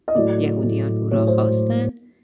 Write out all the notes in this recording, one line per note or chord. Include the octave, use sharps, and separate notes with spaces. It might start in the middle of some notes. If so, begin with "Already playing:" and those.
D#5
A2 F#3 D5
A2 F#3
A2 F#3 C#5
C5